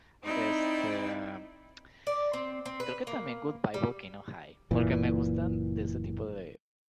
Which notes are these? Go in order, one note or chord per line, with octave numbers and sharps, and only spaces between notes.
C4 D#4 E4 D5 G5
D5
C4
C4
B4
A#3
G3
F#1 A#2 E3